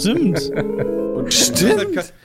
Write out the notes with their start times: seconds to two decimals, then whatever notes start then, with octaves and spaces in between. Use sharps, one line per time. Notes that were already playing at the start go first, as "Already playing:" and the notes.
Already playing: C#4 A4
0.21 E3 G#4
0.54 G#3 A4
0.69 A#4
0.77 B4
0.87 E4
0.98 C5
1.21 B3 C#5
1.36 C#5
1.53 F3 D5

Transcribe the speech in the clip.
Stimmt. Und Stimmt.